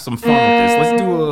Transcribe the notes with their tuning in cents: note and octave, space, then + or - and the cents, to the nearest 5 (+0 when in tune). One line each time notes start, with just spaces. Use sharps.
A#3 +15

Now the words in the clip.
some fun with this. Let's do